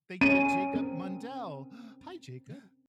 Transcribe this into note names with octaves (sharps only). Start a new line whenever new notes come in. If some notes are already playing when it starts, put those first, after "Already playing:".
C#4 D#7
C4 C#4 A#4